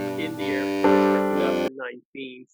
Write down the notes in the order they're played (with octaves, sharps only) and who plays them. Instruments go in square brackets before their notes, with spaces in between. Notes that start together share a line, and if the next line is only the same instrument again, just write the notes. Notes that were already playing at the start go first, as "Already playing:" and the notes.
Already playing: [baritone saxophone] G2 [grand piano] B2 D4
[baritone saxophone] G2
[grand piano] G3 D4 A4 C5
[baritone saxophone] F2